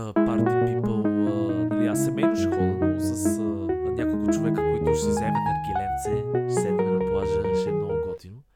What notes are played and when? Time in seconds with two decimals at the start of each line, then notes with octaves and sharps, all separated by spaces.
0.16 G#3 E4
0.39 A#2
0.46 F#4
0.61 A#2
0.84 G#3
1.04 G#3 D#4
1.27 A#2 E4
1.49 A#2 D#4
1.71 G#3 D#4
1.93 C#3 E4
2.15 G#3
2.23 E4
2.38 F#2
2.52 F#4
2.60 F#2
2.81 F#2 D#4
3.03 F#2
3.25 G#3 E4
3.48 F#2
3.69 D#2 F#4
3.92 D#2
3.99 D#4
4.14 G#3
4.28 E4
4.37 D#3
4.58 D#2 G#4
4.81 D#2
4.87 A#4
5.02 G#3
5.17 G#5
5.24 D#3
5.35 A#5
5.46 C#2 G#5
5.68 C#2
5.76 F#5
5.91 C#2
6.05 G#4
6.13 B2
6.34 B2 F#4
6.57 F#3 G#4
6.79 F#3 A#4
7.01 C#2 A#4
7.22 D#2 A#4
7.45 F#3 A#4
7.66 D#3 G#4
7.89 D#2 A#4